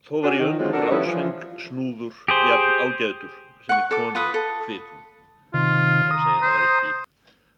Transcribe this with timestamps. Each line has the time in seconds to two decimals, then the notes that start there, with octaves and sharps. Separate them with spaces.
0.23 C#4 D4 F#4
0.39 D#3
0.59 D3 F3 F#3 G#3 C4 F4
0.73 D4 F#4 A4 A#4 D5
0.91 F3 G3 B3 C#4 E4
1.05 E3 F3
2.28 G4 G#4 C5
3.69 F#5 C#6
3.91 A4 D6
4.15 F4 B4 D#6
4.34 A4
5.54 C3 D#3 F4
6.11 A#5 D#6
6.42 C5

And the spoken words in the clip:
Þó var í öngum ránsveng snúður, jafn ágæður sem í konum kvikum. Það er að segja að það var ekki